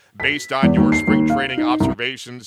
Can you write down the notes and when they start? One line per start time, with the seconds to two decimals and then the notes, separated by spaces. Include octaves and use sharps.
0.20 B6
0.63 E2
0.77 D#2
0.92 C7
1.07 D#2
1.30 F5
1.57 D#4
1.80 C2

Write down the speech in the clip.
based on your spring training observations.